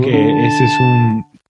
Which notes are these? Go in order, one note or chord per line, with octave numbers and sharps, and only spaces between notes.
D3 A5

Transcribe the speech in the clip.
que ese es un